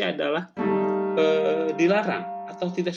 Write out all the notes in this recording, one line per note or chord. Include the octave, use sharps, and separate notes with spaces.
G3 A3 D#4 F5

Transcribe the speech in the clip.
adalah e, dilarang atau tidak